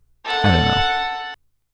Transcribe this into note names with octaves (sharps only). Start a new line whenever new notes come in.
A4 F#5